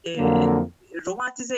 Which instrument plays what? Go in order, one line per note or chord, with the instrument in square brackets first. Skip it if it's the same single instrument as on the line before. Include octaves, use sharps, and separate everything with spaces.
[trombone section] F2 D3 F#3 A#3